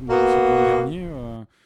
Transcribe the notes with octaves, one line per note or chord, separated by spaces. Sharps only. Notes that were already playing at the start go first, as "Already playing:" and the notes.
A#3 B3 F#4